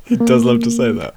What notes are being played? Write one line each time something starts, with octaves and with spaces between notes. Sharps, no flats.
A#3